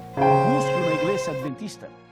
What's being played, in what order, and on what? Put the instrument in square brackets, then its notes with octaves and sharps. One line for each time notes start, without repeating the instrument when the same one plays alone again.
[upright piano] C#3 G5 [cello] C5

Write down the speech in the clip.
busque uma igreja adventista